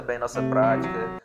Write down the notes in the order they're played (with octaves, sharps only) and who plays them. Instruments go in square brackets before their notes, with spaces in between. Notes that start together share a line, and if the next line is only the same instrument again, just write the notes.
[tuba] C3 [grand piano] A3
[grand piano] G3
F#3
E3
F#3